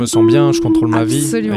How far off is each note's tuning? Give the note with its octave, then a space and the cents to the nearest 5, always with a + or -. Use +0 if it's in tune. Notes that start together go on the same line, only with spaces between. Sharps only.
E4 +35
E4 -45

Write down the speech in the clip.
Je me sens bien, je contrôle ma vie. Absolument.